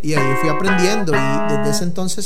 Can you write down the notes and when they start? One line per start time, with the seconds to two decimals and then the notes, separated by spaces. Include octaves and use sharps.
0.17 D#4 F#4 C5
0.67 G4 B4 D#5 F#5 G#5
1.13 G#3 D#5 E5 A#5 D6